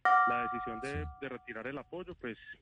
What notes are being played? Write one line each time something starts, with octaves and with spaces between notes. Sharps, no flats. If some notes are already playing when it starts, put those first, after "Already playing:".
F#5 D6 F6 A#6